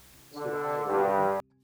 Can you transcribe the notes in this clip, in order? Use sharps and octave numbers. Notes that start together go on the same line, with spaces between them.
D3
G2